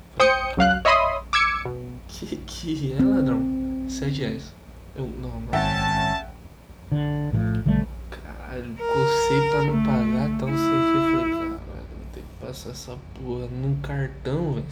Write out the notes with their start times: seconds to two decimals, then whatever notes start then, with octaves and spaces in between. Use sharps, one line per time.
0.20 C5 G5 D#6 G6 C#7
0.57 C#2 F#3 F5 F#6
0.85 C#5 D#5 E5 B5 C6 D#6
1.33 D6 E6 G#6 C#7
1.65 B2
3.00 C4
5.53 G#1 C#4 E5 F#5 G5 A5
6.92 D3
7.33 A2 E3 F3
7.65 B1 D3 G3 A3
8.81 A#4
9.71 A3
10.50 E4